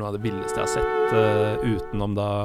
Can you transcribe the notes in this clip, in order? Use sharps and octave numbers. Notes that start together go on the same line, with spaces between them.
F#4 A4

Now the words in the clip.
noe av det villeste jeg har sett uh, utenom da